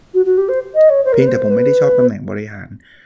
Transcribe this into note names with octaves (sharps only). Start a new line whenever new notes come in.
F#4
F#4
G4
C5
D#5
C#5
C5
A#4
B4
C5
B4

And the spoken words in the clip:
เพียงแต่ผมไม่ได้ชอบตำแหน่งบริหาร